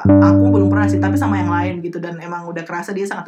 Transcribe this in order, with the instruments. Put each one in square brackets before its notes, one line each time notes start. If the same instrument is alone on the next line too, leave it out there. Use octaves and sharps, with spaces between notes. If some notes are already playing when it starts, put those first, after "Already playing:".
[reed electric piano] G2 D4